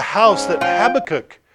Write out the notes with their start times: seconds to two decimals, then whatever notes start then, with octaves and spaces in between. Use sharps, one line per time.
0.25 G#2 C#4
0.61 F3 F4 G5